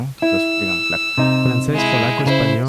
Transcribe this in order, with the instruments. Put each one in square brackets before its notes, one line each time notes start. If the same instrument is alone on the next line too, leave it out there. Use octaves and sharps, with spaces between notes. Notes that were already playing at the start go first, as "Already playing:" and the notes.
[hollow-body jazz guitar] E4 [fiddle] E6
[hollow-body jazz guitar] C3 D#4
[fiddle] G#3 E4
[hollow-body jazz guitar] C#3 [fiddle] E4 C5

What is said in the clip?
Entonces, digamos, la... Francés, polaco, español.